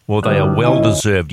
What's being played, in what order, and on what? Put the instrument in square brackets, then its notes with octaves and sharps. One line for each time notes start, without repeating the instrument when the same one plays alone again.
[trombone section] A2 E3 G3 [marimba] D3 D#4
[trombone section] G#1 C#4 E4 [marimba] C#5 D#5 G#5